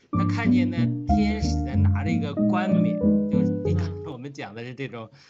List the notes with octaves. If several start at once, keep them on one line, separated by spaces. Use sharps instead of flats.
G#2 F3 A#3 D4 D6
G#2 F#3 B3 D4
B2 A#3 D4
D2 D3 G#3 D#4 F5
D#2 D#3 A#3 D4
F#2 D3 G#3
G#2 F3 A#3
A#2 G#3 D#4 D#5
D#5
A#2 F3 G#3 D4 D5
F2 D#3 G#3 D#4 B4
G#2 F3 G#3 B3 D4 B4
F#2 D3 F3 G#4